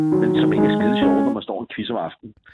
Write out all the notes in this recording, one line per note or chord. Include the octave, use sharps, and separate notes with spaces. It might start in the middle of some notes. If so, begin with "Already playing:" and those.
Already playing: D#3
F#3
D#3
G#3
G#3
C#4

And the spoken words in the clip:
men som ikke er skide sjove, når man står en quiz om aftenen.